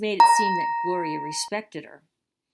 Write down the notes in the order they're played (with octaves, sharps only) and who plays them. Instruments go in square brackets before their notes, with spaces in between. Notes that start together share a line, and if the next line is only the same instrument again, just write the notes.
[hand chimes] A#5